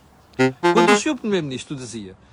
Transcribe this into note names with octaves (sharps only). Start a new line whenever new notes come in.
C3
F3
F3
G#3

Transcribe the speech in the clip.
Quando o Sr. Primeiro-Ministro dizia